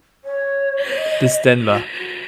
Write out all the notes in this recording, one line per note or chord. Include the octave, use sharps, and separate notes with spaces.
C#5
D#5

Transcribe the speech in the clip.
Bis Denver.